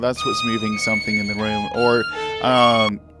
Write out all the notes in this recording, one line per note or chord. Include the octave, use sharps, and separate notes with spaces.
D#6
C#7
G#5
F6
A4
C#6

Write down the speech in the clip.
that's what's moving something in the room, or um,